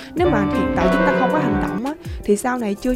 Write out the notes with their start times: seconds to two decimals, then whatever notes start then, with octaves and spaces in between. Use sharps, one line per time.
0.24 D3 D5
0.53 C4
0.81 F#3 E5
0.91 B4
1.00 C5
1.08 F#3
1.17 B4
1.36 D3
1.47 F#4
1.54 G4